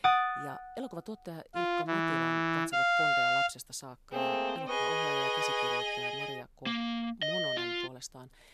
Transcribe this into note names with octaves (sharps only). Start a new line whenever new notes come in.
F#5 D#6 A6 D7
F4
E3
F5
A3 A#3 C4 G#4
G#4 B4 D#5 C#6 D#6
A#3
D#5
F4